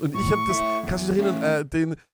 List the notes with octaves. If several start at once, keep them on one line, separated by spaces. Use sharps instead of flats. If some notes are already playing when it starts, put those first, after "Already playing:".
A2 C#6
A3 E4
E2
E3 A3 C#4